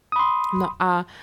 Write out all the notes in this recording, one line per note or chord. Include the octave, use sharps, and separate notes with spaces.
B5 C6 D#6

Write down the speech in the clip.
No a